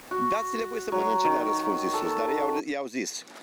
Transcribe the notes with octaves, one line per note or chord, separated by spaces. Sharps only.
F#4
F#3
D#3
A4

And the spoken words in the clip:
Dați-le voi să mănânce, le-a răspuns Isus, dar ei i-au zis,